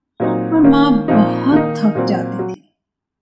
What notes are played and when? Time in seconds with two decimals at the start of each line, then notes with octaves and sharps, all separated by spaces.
0.20 A#2 F#3 C4 D#4
0.64 D#3 A#3 C#4
1.08 A#2 F3 C4 D#4
1.52 D#3 A#3 D#4
1.95 A#2 F#3 C4
2.39 F#3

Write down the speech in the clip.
और माँ बहुत थक जाती थी।